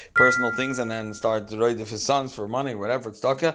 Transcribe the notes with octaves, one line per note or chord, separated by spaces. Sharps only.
F6 B6